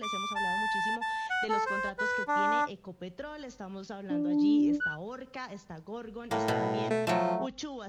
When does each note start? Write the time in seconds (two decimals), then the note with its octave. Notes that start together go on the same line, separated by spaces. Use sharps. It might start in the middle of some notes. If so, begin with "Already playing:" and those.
0.03 D6
0.35 A5
1.01 A5
1.30 F#5
1.49 A4
1.66 C5
1.99 B4
2.28 D4
4.10 D4
4.80 F#6
6.31 A2 A#3
6.48 B2
6.90 A3
7.07 F3 F#3 A3